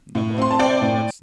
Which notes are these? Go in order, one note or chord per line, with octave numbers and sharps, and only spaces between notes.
A2
C4 C6
A5
C4 D5 G5
A2